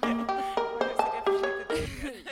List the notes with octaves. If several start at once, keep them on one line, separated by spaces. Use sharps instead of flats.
A#3
G4
A#4
C5
A5
G4
C#5
A#4